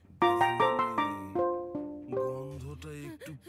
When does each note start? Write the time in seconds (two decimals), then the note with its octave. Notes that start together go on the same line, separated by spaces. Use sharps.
0.22 F4 A#5 D6
0.41 G5 A#5
0.60 A4 C5 A#5 D6
0.79 C6 E6
0.98 D4 A#5 D6
1.35 F4 C5
1.75 D4
2.12 G4 C5